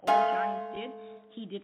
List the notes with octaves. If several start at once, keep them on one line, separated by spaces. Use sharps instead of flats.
G#3 A3 F5 G#5